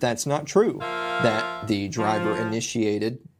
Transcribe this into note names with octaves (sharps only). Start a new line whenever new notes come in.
F3 A#3 F4 E5 F5
F3